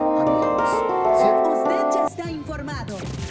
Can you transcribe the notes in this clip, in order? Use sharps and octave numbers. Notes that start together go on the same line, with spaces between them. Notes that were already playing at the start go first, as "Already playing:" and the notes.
Already playing: A#3 C4 D#4
D5
C5
A#4
A4
F#4
A3
C4
D4